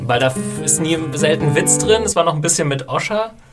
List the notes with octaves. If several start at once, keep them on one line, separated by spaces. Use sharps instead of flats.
C3
G#3
D#3
C3
C3
G#3
D3
B3
D#2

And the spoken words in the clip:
Weil da ist nie selten Witz drin. Es war noch ein bisschen mit Osha.